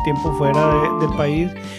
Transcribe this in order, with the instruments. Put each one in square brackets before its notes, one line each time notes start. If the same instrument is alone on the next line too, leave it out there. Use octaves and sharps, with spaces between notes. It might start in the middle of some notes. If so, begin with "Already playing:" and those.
Already playing: [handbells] A#5
D4
G4
A3 A#5
C6
D4 F4 A4 D6
C6
A3 A5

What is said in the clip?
tiempo fuera del país.